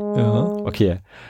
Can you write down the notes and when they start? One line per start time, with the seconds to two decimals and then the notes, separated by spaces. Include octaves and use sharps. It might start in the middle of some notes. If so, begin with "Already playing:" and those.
Already playing: G#3